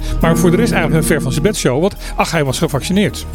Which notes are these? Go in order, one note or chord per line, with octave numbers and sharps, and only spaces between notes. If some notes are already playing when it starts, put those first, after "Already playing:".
C3 E3 F3 A#3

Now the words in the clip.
Maar voor de rest eigenlijk een ver van zijn bedshow, want ach, hij was gevaccineerd.